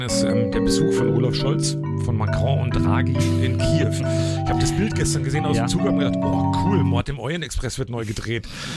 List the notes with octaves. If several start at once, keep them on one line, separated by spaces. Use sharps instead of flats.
A#2 G3 A#3 C#4 C#5
B4
A#2 G3 A#3 C#4 A#4
G4
G4
D3 A#3 E4 B4
D3 A#3 E4 D5
G2 D3 A#3
G2 D3 A#3 E5
G2 E3 B3 E4
G2 E3 B3 E4 D5
G2 D3 A#3 E4 E5
G2 D3 A#3 E4 E5
G5
F#2 D3 A#3 E4 F#5
F#2 D3 A#3 E4
A#2 F#3 C#4 G5
A#2 F#3 C#4 E5
D5
D5
E5
G2 D3 F#3 C#4 A#5
G5
A#5
A#5
G2 D3 F#3 C#4